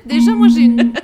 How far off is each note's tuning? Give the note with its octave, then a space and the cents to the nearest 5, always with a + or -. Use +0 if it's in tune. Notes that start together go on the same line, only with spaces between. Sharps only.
A#3 +15